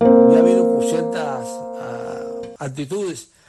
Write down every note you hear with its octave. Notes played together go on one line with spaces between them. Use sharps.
A#3 C4